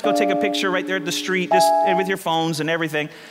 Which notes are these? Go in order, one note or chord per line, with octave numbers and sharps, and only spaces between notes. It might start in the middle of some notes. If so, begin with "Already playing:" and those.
D4 G#4 D5 F5
E5 G#5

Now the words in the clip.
go take a picture right there at the street, just with your phones and everything?